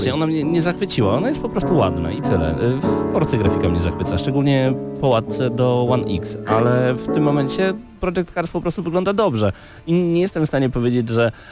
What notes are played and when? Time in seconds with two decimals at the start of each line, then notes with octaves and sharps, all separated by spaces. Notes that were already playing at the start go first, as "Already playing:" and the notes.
Already playing: E3 A3 C#4
0.41 D3 F#3 B3
1.01 D3 F#3 B3
1.62 C#3 F#3 B3
2.23 C#3 F#3 B3
2.83 F#2 D3 A3 E4 G#4
3.44 F#2 D3 A3 E4 G#4
4.05 C#3 G#3 D4
4.65 C#3 G#3 D4
5.27 A2 G#3 D4 A4
5.86 A2 G#3 D4 A4
6.47 E3 A3 C#4 F#4 A4
7.08 E3 A3 C#4 F#4 A4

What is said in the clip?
właśnie, ona mnie nie zachwyciła, ona jest po prostu ładna i tyle. Y, W Forcy grafika mnie zachwyca, szczególnie po łatce do One X, ale w tym momencie Project Cars po prostu wygląda dobrze i nie jestem w stanie powiedzieć, że